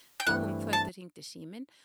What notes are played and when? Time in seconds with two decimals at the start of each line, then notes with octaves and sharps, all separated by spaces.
0.20 G5
0.27 G2 E3 A3 C4 E4 F#5
0.73 A5